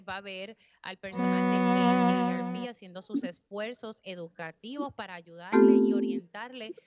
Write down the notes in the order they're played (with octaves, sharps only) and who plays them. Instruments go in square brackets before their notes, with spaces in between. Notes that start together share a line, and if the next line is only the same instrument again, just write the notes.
[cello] F#3 B3
[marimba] A3 B3 C4 F4 G4 A4